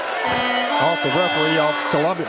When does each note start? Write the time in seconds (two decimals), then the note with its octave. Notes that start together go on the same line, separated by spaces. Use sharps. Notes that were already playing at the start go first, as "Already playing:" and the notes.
0.24 B3
0.70 D4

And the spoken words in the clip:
Off the referee. Off Columbia.